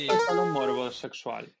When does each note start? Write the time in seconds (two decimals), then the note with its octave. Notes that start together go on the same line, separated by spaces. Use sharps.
0.09 A4
0.19 A#4
0.29 G#4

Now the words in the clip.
esto es solo un morbo sexual.